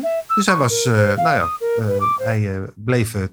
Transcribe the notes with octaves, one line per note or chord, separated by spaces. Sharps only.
E5
E6
C#6
A#4
C5
F5
D#6
A#4
B4
D6
C5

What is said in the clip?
Dus hij was, eh, nou ja, eh, hij eh, bleef